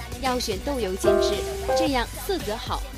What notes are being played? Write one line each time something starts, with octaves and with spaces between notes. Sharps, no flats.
F4 G4 D#5 E5
G4
C5 G5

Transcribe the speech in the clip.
要选豆油煎制，这样色泽好，